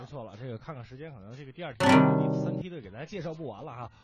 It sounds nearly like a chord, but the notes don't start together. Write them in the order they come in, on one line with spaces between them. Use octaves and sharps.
F#3 D4 C3 G3 D#3